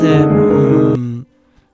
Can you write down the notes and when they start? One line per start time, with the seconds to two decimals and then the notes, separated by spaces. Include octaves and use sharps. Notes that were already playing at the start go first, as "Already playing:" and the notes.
Already playing: G#3 D#4 A#4
0.09 D3
0.30 G#3
0.50 A#4
0.69 D#4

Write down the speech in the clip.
Eh, Mm,